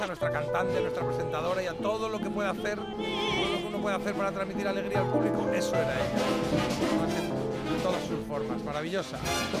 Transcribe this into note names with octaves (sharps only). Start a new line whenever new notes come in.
B2 D5
B4
B3
A4
B2 G#4
B3
A2
F3 G#3
A2 A4
G#4
G#4
F3 G#3 A4
G#4
E3 F4
G#3 B3
E3
G#3 B3
B2 G#4
D4
E4
G#3 B3
C5
B2 E5
D5
G#3 B3
E4
C3 D4
E4
D4
E3 G#3 E4
F4
C3 G#4
A4
G#4
E3 G#3 B4
A2 A4
A4
E3 G#3 B3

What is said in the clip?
a nuestra cantante, a nuestra presentadora y a todo lo que puede hacer, todo lo que uno puede hacer para transmitir alegría al público. Eso era ella. Todas sus formas. Maravillosa.